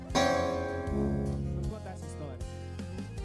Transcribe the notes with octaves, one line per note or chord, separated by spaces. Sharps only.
E2 C4 C#4
C#2